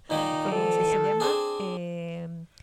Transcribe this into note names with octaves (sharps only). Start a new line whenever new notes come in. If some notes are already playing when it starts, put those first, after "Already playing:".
A#2 D#3 A#3 D#4
A4
C4 D4 G#4